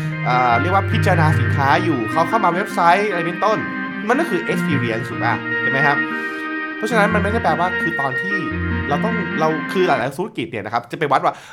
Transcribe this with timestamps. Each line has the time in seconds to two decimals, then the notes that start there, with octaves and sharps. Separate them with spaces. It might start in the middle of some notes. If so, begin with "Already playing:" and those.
Already playing: D#3
0.12 C5
0.31 F4
0.52 G2
0.72 G2
0.92 D#3
1.12 G2
1.32 A#2
1.51 A#2
1.72 D#4
1.92 D#4
2.12 C4
2.31 F4
2.52 G3
2.71 C4
2.92 G3
3.11 D#4
3.31 G3
3.51 C4
3.71 G3
3.91 G3
4.12 A#3
4.31 A#3
4.52 F3
4.71 A#2
4.91 A#2
5.12 D#4
5.31 A#3
5.51 A#4
5.71 A#3
5.91 D#4
6.11 G4
6.31 D#4
6.51 G4
6.71 G4
6.91 F3
7.11 F2
7.31 A#3
7.51 A#3
7.72 A#4
7.91 A#4
8.11 A#4
8.31 D#4
8.51 F2
8.71 A#3
8.91 F3
9.11 A#3
9.31 G3
9.51 C4
9.71 G3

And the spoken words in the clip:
เเรียกว่าพิจารณาสินค้าอยู่เขาเข้ามาเว็บไซต์อะไรเป็นต้น มันก็คือ experience ถูกป่ะใช่ไหมครับ เพราะฉะนั้นมันไม่ได้แปลว่าคือตอนที่เราต้องเราคือหลาย ๆ ธุรกิจเนี่ยนะครับ จะไปวัดว่า